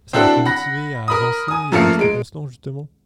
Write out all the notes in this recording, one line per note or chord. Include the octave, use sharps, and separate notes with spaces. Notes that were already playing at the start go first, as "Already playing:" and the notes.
C4 D4 E4 F#4 A4
F#5 B5 A#6
A#4 B5 D#6
G#5 D#6
F#2 F3 A3 A#3 F5 C#7
G#3 D7